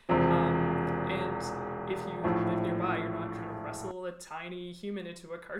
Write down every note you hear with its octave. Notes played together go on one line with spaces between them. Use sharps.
E1 E2 C3 F3
A#1 A2 F3 A3